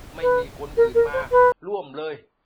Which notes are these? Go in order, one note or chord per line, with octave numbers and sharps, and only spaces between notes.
B4
A#4
A#4
C5
B4